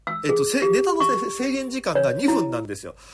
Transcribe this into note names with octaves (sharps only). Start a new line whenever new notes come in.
E6
G#4
G4
C#6
C#5
E4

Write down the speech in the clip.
えっと、ネタの制限時間が2分なんですよ。